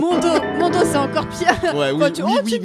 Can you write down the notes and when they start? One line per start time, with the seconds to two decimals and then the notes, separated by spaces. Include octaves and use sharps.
0.10 F2 E4 D#5 F#7
0.42 D3 G#3 A6
0.67 A2 E3 G3